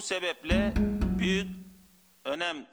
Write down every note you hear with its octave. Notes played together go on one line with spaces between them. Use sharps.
A3
G#3
F#3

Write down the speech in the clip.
sebeple büyük önem